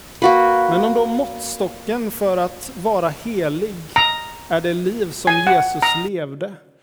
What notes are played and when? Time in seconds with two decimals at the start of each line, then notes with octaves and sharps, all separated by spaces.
0.22 A#3 F#4 B4
3.96 A#5
5.27 G#5
5.47 F#5
5.82 A#5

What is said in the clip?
Men om då måttstocken för att vara helig är det liv som Jesus levde